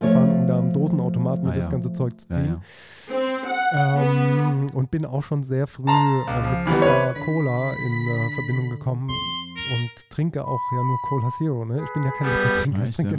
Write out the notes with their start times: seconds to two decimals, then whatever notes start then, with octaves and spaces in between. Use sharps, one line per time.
0.01 F3 A3 C#5
3.10 C4
3.46 F#5
3.96 B3
5.87 A5 A#5 C6
6.27 C#2
6.44 F3
6.66 D#3 E3 G3 B3
6.82 B4 C#5
7.16 D3 B5
9.09 F2 C6
9.56 A#4
10.42 B5
11.75 G#4 B4
12.22 G3 B3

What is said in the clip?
gefahren, um da am Dosenautomaten Ah, das ja. ganze Zeug zu Ja, ziehen. ja. Ähm, und bin auch schon sehr früh äh, mit Coca-Cola in äh, Verbindung gekommen und trinke auch ja nur Cola Zero. Ne? Ich bin ja kein Wassertrinker, ich trinke ja?